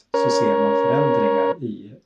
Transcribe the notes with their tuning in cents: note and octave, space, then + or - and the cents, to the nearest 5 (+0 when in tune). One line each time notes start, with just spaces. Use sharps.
C#4 +25 A#4 +20 C#5 +0